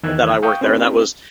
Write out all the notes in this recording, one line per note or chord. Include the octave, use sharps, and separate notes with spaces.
E2 D#3 E3 E6 F#6 G#6
F5 G5 C#6 D#6 G6
C4 C#4 D#4 G4 B4